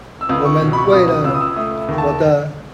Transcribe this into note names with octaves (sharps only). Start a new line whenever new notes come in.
E6
C#2 D#6
C#6
B2
B5
C#6
C#2 D#6
D#6
C#2 E6
D#6
E6
A3 D#6
D#2
A5